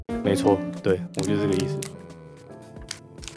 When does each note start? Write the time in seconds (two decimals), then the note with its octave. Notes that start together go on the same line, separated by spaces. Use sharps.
0.09 A#3
0.24 F3 C4
0.34 C#4
0.45 D4
0.87 F3
0.97 F3
1.17 D#3 C#4
1.27 D#3 G#3
1.38 G#3
1.43 D3
1.48 D#3 G3
1.59 C#3
1.69 D3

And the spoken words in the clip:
没错，对我就是这个意思。